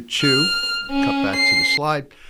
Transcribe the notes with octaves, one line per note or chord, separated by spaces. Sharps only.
F6
C#4
C7